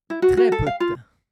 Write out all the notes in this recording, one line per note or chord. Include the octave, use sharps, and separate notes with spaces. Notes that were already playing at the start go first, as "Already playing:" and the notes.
E4
F#4
F#4
A4
F5
F4